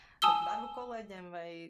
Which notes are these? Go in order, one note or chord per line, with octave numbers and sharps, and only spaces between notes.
G#5 A5 D#6 E6 G7